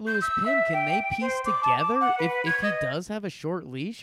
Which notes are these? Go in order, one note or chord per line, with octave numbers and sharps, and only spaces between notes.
G6
E6
E5
G5
C5
D6
A5
D6
F#5
B4
G#6
D#5